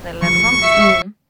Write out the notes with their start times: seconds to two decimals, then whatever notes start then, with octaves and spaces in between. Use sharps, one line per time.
0.22 F3 C#6
0.63 E5